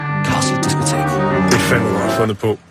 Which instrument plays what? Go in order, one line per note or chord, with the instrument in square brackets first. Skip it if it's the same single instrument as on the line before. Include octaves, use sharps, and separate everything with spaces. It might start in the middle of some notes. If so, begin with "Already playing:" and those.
Already playing: [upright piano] D3 [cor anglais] D4
[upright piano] G2
C4
F#3
[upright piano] D3 [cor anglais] D#4
[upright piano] D#2
[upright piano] D#2 [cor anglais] G4
[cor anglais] F#4
[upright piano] G3 [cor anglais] D#4
[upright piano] F#2 [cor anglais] D4
[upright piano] F#1
F#1
F#3
[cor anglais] A#3
[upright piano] A2 [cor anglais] C4